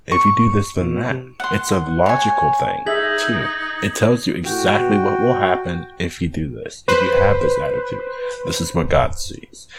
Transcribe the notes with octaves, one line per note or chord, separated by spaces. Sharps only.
C#6
F#5 C6
C#5 G#5
D#4 G#4 E5 G#6 B6 F#7
F#4 G5
B4 C5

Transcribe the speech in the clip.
If you do this, then that. Mhm. It's a logical thing, too. It tells you exactly Mhm. what will happen if you do this. If you have this attitude, this is what God sees.